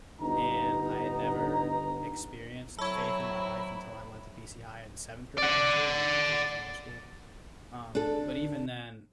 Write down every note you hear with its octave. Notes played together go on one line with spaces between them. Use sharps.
G1 D3 B3 D#4 A#5
F#3 C4 E4 A4 C#5 B5
D5 F#5
D4 A4